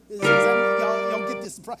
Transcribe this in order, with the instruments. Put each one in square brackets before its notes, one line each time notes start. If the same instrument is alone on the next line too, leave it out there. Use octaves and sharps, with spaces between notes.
[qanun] G3 A#4 F5 [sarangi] D5